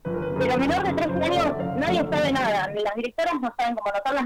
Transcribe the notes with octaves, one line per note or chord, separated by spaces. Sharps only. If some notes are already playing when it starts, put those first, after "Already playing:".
G1 B4
A#4
B4
F#2 C#3
G1
F#2 C#3
F#1 C5
D5
F#2 D3 F#3 A3
E5
F#1 F5
F#2 D3 F#3 A3
D#2
D3 G3